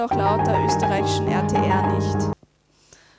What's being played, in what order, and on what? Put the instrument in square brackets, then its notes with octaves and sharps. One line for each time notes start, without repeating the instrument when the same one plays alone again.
[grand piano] G2 D#3 G3 G5
A#5
G2 D#3 G3 G#5
A#5
G2 D#3 G3 G#5
G#5
G2 D#3 G3
G2 D#3 G#3
G2 D#3 G#3 G#5
A#5
G2 D#3 G#3 G#5
D#3 G#3